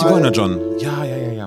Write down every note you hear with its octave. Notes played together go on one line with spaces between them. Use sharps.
E4 F4 A4 C#5